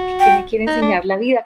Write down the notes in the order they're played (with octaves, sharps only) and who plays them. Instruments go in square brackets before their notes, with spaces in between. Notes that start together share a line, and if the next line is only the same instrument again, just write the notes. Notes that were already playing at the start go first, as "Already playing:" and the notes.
Already playing: [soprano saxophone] F#4
[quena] G5
[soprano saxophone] D#4
D4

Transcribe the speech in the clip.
¿Qué, me quiere enseñar la vida?